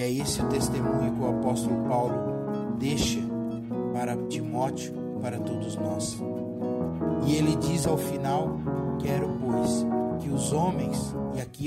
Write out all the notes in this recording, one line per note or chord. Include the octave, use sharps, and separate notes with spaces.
C#2
B2 A#3 E4 G#4
C#2
B2 A#3 E4 G#4
A#2
A#3 C#4 E4
A#2
A#3 C#4 E4
C#3
G#3 D#4 G#4
C#3
G#3 D#4 G#4
A#2
A#3 E4
A#2
A#3 E4
A#2
F#3 B3
A#2
F#3 B3
D#3
F#3 B3 F#4
D#3
F#3 B3 F#4
G#2
E3 A#3 D#4
G#2
E3 A#3 D#4
A#2
F#3 B3 D#4
A#2
F#3 B3 D#4
E2
D#3 A#3 E4 G#4
E2
D#3 A#3 E4 G#4
C#3
F#3 C#4
C#3
F#3 C#4
D#2
C#3 F#3
D#2
C#3 F#3
A#2
A#3 D#4 F#4
A#2
A#3 D#4 F#4
E2
C#3 G#3 B3
E2
C#3 G#3 B3
C#2
C#3 G#3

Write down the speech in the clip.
é esse o testemunho que o apóstolo Paulo deixa para Timóteo, para todos nós. E ele diz ao final: Quero, pois, que os homens, e aqui